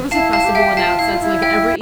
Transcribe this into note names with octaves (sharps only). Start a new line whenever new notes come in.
E4 F5 A5
F5 A5
G4
E5 G5
F4 F5 A5
E4 F5
F4
E4
E5 G5